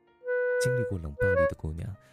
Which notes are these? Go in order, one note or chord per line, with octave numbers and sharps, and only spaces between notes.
B4
B4
C#5